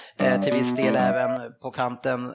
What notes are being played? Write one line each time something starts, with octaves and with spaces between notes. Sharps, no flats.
G2 E5
D5
B2
E5
A2
D5
G2 E5